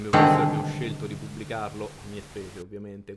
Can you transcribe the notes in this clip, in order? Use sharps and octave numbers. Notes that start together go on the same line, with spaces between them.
B2 D3 D#3 G3 G#3 C4